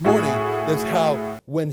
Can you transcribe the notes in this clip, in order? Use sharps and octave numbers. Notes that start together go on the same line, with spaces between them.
A2 F#4 G#4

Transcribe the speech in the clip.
morning is how when